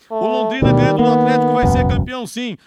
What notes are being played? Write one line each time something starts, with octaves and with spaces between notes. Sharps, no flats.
A3
D2 B2 D#3 G3
A#3 B3
E1 C#2 F#2